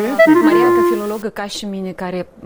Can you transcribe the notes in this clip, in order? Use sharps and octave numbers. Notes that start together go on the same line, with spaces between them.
E5
D#4
F4
D#4
F4